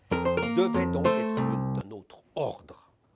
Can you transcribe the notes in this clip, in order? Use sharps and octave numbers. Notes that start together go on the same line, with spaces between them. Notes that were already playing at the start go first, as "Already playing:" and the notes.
F2 A#4
C5
A#4
A#3
F2
A3 C5
C2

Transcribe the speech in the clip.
devait donc être d'un autre ordre,